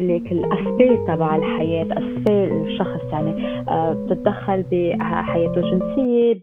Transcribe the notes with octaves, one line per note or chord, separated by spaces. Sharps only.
A#3
G2
A4
E3 G#4 A#4
G3
A#4 C5
A#3
G#4 A#4
G2
E3 B4
A#4
G3
A4 B4
A#3
G2
G#3
B3
B2
B2
G#3 A#4 C5
B3
B2 B4 C#5
B2
D#5
G#3 C5 D5
B3
C5 D5
B2
C5
B2 B4
A#4 C5
G#3 B4 C#5
B3
B2
B2
C3
F3
A3
E2
C3 C5 D5
F3 C5 D5
A3 C5 D5
C5 D5